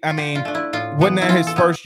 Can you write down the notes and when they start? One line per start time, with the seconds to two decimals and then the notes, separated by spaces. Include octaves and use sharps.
0.10 F4
0.17 D3 G4
0.35 F4
0.45 A3 D4
0.55 E4
0.73 A2 F4
1.01 E3 B3
1.22 E4
1.29 E3 F4
1.47 A4
1.56 B3 E4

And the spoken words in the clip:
I mean, wasn't that his first